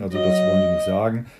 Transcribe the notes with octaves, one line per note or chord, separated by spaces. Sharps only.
F#3 D#5